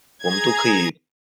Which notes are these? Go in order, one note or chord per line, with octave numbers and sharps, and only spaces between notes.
G#4 A#5 G#6